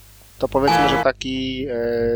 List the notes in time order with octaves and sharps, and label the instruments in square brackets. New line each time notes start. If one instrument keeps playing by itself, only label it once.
[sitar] A#2 E3 A3 [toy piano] G#5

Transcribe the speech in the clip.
to powiedzmy, że taki